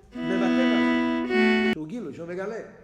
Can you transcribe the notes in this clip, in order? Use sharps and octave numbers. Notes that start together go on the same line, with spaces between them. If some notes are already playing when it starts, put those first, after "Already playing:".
B3 E4
A3 F#4